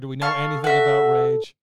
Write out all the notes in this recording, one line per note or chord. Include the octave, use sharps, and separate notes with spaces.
A4 F5 C#6
F#4 A4 E5